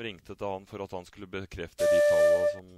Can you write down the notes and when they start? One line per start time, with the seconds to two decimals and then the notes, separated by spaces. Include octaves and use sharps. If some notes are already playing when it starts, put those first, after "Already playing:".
1.80 D5